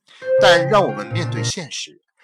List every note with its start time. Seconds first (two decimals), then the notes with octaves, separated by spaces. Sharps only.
0.22 C5
0.38 C#3
0.50 G5
0.75 D7
0.89 F4
1.11 A#2
1.23 D4
1.36 A#4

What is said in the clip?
但让我们面对现实，